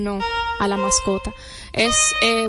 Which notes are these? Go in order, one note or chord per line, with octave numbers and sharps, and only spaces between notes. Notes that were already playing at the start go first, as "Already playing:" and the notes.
A#4
C5
D#5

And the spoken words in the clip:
no a la mascota. Es eh,